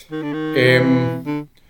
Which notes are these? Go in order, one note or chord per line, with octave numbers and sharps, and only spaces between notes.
D#3
D3
D#3
E3
D3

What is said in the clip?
Em,